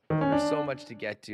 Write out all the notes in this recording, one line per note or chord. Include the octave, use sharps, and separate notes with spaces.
D#3
C#4
D4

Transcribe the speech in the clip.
There's so much to get to.